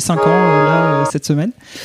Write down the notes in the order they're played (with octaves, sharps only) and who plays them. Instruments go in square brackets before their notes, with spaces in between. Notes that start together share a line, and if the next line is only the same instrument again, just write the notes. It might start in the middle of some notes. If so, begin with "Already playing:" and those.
[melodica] D#4 A#4 C#5 [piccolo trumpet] G#4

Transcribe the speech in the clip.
cinq ans euh, là euh, cette semaine.